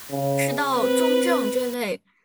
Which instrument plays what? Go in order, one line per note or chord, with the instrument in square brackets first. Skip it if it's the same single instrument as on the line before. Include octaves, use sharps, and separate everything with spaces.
[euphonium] C#3
[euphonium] C4 [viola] B4